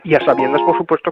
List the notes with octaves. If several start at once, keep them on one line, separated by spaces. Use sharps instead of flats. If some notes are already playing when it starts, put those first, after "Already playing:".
F4 G#5
G#5
G#3 A#5
F4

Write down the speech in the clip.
y a sabiendas, por supuesto,